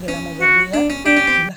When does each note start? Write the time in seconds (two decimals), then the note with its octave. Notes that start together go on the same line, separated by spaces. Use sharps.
0.08 C#4
0.41 F#4
0.74 D4
0.90 C#4
1.06 D4 G4
1.17 C#4
1.28 C4